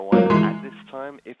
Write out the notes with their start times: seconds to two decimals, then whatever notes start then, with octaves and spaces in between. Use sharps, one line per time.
0.12 F#3 A#3
0.30 E3 G#3